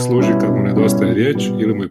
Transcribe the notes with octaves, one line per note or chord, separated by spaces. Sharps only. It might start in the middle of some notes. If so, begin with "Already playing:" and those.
Already playing: B2
G3 C#4 E4
B2
G3 C#4 E4
A#2
G3 B3